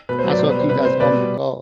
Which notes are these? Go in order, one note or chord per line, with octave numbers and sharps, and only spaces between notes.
B2 B4
C5
F#3
B4 D5
B2 C5
B4
G3
C5
C3 B4
G3 C5
B2 B4 D5
G3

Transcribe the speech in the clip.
اساتید از آمریکا